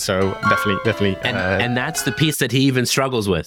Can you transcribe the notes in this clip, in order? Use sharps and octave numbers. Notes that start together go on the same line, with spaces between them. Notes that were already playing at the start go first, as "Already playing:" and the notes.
A3
C5 C#6 F6
E4 D5
B4 F#6
B3 F5 G6
G#4 F#6